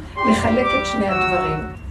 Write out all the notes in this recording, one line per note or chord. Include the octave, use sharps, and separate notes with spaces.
G3 G4 C6
D6
F#3 F#4 E6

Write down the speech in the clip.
לחלק את שני הדברים.